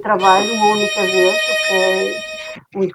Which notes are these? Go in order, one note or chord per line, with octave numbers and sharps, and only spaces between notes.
D#5 A#6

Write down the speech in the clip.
trabalho uma única vez, o que é muito